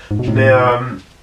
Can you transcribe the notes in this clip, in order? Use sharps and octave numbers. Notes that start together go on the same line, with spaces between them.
G#2
B2
A2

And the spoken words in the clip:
mais. Euh,